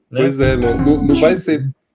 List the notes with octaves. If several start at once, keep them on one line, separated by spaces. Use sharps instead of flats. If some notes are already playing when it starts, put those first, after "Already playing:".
E1 G#2
C#4 F#5
C4
E4